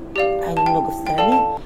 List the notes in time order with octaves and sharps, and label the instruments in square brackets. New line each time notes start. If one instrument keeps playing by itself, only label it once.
[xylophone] G4 D5 F5
A5
G5
G5
A4 D5 F5 A5
A5